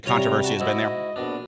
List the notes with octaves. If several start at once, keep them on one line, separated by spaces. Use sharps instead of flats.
C3 G3 F4 C#5 A#5
F#4 A5
G#2 E4 F#4 D#5
A#1 B2 D4